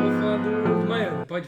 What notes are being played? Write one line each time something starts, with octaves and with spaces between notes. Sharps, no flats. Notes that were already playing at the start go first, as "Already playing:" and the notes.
Already playing: G#2 F3 G#3 B3
A2 F3 A3